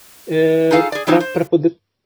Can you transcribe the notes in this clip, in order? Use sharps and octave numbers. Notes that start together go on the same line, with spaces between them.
D#4 F4 G#4 A4 F5
G#4 D5
E3 F#3 G3 B3 C4 D#4
C5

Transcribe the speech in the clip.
é, para poder